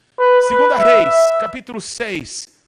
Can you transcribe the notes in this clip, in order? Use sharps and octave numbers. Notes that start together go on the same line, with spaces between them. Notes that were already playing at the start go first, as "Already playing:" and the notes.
B4
B4
E5
E5